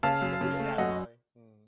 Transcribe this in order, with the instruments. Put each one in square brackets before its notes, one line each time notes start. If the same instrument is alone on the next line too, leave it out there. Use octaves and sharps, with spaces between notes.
[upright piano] C#3 F5 A5
F#2
C#3
A3
F#2 D#5 F#5